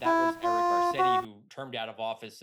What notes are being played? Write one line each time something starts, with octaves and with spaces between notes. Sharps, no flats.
E4
F4
F#4